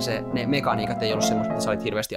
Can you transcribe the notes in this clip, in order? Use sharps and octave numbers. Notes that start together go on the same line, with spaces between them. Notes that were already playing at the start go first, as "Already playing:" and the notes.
Already playing: B2 G#3 C4 E5
A#2 G3 B3
A#2 G3 B3 F5
F5
E5
F3 A3 C#4 D#5
E5
F5
E5
F3 A3 C#4 D#5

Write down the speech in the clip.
se, ne mekaniikat ei ollut semmoista, että sä olit hirveästi